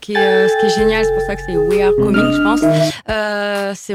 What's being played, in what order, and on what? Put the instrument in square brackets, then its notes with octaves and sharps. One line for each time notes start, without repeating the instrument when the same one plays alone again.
[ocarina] A4 [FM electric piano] G5 G#5 A6
[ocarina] G#4
[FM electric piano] C3 G#3
[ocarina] D4 [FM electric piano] D#5 F6
[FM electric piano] D#3 [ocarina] E5